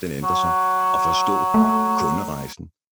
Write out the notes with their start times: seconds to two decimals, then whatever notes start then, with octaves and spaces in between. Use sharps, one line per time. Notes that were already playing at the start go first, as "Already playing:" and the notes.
0.23 F#3
1.54 A3